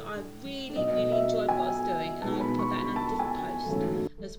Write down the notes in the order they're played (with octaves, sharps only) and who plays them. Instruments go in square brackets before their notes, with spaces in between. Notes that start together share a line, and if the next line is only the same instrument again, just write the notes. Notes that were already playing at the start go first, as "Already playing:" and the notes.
Already playing: [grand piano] A2
[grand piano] B1 B2 F#3 [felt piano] D#5
[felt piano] E5
G#5
[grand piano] B2 G#3 B3 D#4 F#4 [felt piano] A5
[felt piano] B5
C#6
B5
A5
G#5
[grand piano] A1 G#2 F#3 A3 C#4